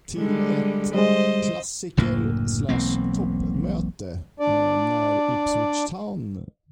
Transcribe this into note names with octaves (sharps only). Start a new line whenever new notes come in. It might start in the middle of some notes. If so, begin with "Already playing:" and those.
D3 G3 G#3
G3 G#3 C5 D#5
F#1 D2 A2 A#3
E1 B1 A#3 C4
D4 D5